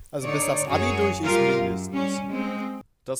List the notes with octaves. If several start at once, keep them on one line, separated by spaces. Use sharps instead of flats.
D3 D#4 C#5 D5
F#2 F#4 G#4 C#5
G3 F4 G4 A#4 F5
F#2
G3 C#4
G#3 C4